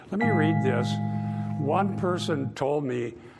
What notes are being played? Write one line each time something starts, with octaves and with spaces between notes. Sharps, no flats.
A2 D#3 G#3 F5 G#5 B6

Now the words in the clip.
Let me read this. One person told me